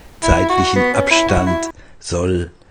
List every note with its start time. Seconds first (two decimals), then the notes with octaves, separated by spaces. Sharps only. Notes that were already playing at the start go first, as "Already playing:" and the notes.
0.23 E4
0.49 F#4
0.76 B3
0.93 C#4
1.11 E4
1.29 F#4
1.47 E4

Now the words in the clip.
zeitlichen Abstand soll